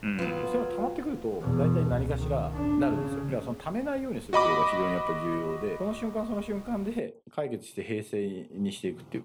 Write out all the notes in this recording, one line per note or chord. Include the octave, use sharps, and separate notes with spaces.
F#3 B3 F4
E2 B2
C#2
D#3
G#1 D4
C#3
F#4 D#5 B5 D6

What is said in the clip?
うんで。そういうの溜まってくると、大体何かしらなるんですよ。だからその溜めないようにするってことが非常にやっぱり重要で、その瞬間その瞬間で解決して平静にしていくっていう。